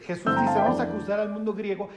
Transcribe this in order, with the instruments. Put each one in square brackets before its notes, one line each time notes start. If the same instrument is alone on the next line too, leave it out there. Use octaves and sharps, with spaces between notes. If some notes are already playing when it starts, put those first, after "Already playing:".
[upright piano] G2 D3 A3 C4 E4 E6 G6
G5 A#5
F5 A5
E5 G5
C5
F2 E3 A3 D4 D5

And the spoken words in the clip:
Jesús dice, vamos a acusar al mundo griego.